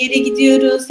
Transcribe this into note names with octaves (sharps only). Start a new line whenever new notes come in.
G#4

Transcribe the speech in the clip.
yere gidiyoruz,